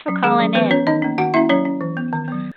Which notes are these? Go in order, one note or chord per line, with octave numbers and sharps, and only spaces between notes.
F#3 C#4
D#3 G#3 G#4
F#3 C#4
E3 B3 B4
B3 C#4 C#5
D#3 D#4 D#5
A#3 C#4
D#3 F#4 F#5
A#3 C#4 E4 E5
F#3 C#4 C#5
C#4
E3
B3
D#3
F#3 B3